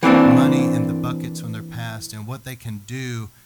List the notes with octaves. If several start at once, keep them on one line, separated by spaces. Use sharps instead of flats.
E3 A#3 C4 D4